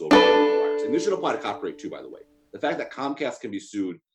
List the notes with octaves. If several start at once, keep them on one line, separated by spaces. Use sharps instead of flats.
D4 A4 B4